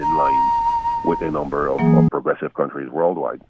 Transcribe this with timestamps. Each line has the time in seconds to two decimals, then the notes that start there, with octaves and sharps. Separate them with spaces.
0.01 A#5
1.79 E3 F#3 A#3 G#4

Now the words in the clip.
in line with a number of, of progressive countries worldwide.